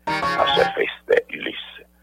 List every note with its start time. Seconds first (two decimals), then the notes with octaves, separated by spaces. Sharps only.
0.07 D#3 G3 A#5
0.22 C#3 F3 C#6
0.38 C#3 C#6
0.49 G#5
0.53 C#3 F3
0.59 G5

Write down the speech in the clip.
parce que Feste Ulysse,